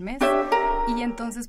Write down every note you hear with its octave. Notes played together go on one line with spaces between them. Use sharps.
D4 G4 C#5 E5
A#4 A#5